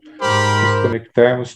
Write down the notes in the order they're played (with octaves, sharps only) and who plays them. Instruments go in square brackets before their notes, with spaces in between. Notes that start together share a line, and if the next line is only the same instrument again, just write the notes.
[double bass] G#2 [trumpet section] G4 B5 [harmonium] A#4 C5